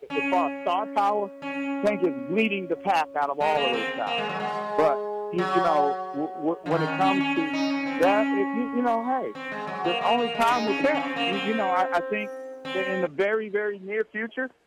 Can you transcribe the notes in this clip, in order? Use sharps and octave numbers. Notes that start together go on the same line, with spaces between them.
C#4
C#4
G#3
A#3
C4
A#3
G#3
F#3
G#3
F#3
F3
D#3
C#4
C#4
C#4
C#4
D#4
C#4
C4
C#4
C4
G#3
F#3
A#3
A#3
A#3
G#3
D#4
C#4
C#4
C#4
C4
A#3
C4
C4